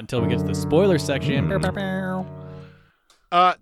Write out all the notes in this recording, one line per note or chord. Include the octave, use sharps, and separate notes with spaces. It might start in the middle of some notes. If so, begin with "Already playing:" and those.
F#2 D3